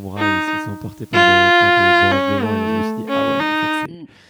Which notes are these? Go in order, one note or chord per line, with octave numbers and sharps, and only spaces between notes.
D#4
F4
C#4
A3
C#4
D#4